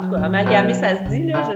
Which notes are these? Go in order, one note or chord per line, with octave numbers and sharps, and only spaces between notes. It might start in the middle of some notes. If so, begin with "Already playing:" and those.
Already playing: F#3
A2
B2
C#3
D3